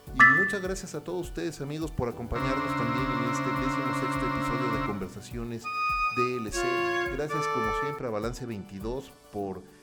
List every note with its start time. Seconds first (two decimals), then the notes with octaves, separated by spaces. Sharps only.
0.20 D6 E6 A6 B6
2.36 C#3 D4 C5 E5 A#5
5.65 D#6
6.54 F4 C#5
7.30 A4 D5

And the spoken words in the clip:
Y muchas gracias a todos ustedes, amigos, por acompañarnos también en este décimo sexto episodio de Conversaciones DLC. Gracias, como siempre, a Balance 22 por